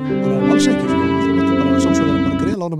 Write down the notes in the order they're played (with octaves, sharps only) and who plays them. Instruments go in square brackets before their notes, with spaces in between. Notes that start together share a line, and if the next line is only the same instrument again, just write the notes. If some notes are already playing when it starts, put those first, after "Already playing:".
Already playing: [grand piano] D3 [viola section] C4
[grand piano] G3
G4
[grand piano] C4 [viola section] D4
[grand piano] C4
G4
[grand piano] F#2 [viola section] E4
[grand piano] A3
F#2
[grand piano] A3 [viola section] E4
[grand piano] C4
F#2
G3
C2
C3